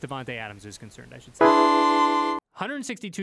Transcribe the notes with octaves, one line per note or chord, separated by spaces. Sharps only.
D4 E4 G#4 B4 C6